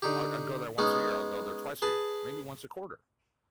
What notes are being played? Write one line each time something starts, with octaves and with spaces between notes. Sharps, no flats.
D3 D#4 G4
G#3 B3 C#4 D#4
G#4 B4 A5